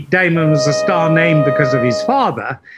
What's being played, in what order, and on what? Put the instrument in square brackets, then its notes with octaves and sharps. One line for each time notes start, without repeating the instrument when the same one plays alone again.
[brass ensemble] C2 G#3 C#4 B4 D#5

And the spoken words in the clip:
Damon was a star name because of his father,